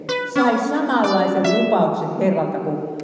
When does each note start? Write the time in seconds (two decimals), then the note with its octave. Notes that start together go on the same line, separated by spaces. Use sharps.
0.09 B4
0.35 C#4
1.04 D5
1.44 E5